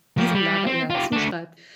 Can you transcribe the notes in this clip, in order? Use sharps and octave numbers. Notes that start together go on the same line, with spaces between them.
F3 G4
G3
C4
F4 G4
A3 D4